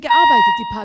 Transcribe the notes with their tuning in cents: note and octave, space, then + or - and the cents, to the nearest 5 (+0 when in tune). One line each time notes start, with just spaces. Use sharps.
A#5 +25